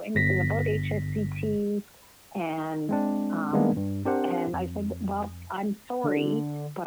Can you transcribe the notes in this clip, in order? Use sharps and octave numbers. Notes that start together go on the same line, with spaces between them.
G1 A#6 B6
G#3 C4 D4
D#3 G3 G#3 A#3 B3 D4
G2
C4 D4 G4 A#4 C5 F#5
F2
D3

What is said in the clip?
anything about HSCT. And um, and I said, well, I'm sorry, but